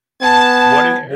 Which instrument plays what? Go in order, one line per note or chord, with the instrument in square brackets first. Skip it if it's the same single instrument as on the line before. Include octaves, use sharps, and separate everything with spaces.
[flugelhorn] B3 [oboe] G#5 [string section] A5